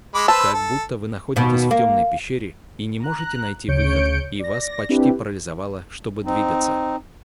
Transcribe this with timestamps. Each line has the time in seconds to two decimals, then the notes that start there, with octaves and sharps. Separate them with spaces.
0.15 G#3 B5 D6
0.28 B4 C5 A5 E6
0.54 A4
1.36 D#2 B2
1.71 A#3
3.00 A#5 F#6
3.68 D2 C#3 C#5 G6 C#7 D7
4.40 D5 A#6
4.89 C4 D4 E4 G4 B4
6.25 C4 D#4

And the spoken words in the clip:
как будто вы находитесь в темной пещере и не можете найти выход, и вас почти парализовало, чтобы двигаться.